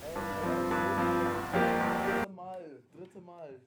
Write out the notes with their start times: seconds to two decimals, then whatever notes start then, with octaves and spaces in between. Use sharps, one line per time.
0.16 G2
0.43 F3 C4
0.71 G2
0.98 F3 C4
1.25 G1
1.53 F2 F3 A#3 G4
1.80 G1
2.07 A#3 G4